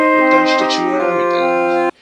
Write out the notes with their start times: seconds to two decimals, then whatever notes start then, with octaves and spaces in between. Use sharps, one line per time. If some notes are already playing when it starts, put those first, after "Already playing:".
Already playing: D#4 C5
0.20 C4
0.60 D#4 G4
1.00 F3 F4
1.40 C4